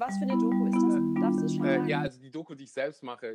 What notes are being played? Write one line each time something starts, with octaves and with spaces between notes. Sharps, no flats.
G3
B3 E4
G3
B3 E4
D#3
G3 B3 D4 F4
D#3
G3 B3 D4 F4
D#3